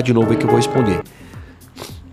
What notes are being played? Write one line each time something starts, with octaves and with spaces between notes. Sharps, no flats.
E2 C3 D#3 A4
G#4
A4